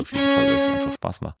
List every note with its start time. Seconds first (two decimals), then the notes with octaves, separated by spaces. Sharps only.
0.14 C#4 C#5